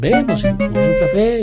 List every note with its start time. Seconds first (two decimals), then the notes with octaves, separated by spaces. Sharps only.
0.13 A#3 F#5
0.28 G#3 E5
0.44 G3 D5
0.60 G#3 C#5
0.75 G#3 C5